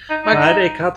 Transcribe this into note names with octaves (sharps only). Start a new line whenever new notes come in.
D#4
D#4